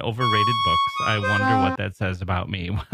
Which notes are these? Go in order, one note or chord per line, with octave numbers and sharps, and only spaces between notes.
C#6
D#6
C5
C4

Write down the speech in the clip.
overrated books. I wonder what that says about me.